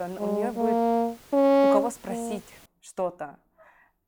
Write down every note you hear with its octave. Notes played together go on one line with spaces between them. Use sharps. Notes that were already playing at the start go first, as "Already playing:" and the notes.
G#3
A#3
C#4
A#3